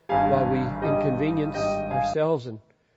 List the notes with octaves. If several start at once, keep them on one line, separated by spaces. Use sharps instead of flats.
G#1 G2 G3 F5 G#5
G#1 G2 G3 D#5 G5
G#1 G2 G3 D#5 G5
F5 G#5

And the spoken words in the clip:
while we inconvenience ourselves and